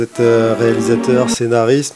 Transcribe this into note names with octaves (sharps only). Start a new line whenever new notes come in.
G3 A#3 C#4 E4
G4
A#4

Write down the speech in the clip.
êtes euh, réalisateur, scénariste,